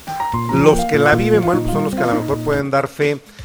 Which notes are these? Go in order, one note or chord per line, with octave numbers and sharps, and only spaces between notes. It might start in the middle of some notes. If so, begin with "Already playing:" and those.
G5
A#5
A#2 C6
F3 A#5
G5
A#3
F5
A#2 F4
A#2
F3
F4
A#2 D#4
G3 F4
C4
F4
A#2 D#4
A#2